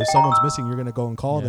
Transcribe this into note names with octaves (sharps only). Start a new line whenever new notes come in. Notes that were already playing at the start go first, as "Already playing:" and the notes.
D#5
G5
A#5
C#6
E6